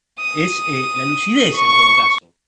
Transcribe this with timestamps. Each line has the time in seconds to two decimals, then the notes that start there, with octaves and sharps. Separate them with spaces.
0.19 D#6
1.55 C#6